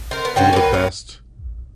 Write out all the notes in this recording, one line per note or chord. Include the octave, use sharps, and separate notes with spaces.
A#4 C5
B3
D3 F#3 C#4 G5
A#3 B4
C#4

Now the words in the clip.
one of the best